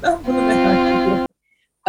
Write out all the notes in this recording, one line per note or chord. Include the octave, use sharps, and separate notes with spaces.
C4 F4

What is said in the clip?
Ben bunu merak ediyorum.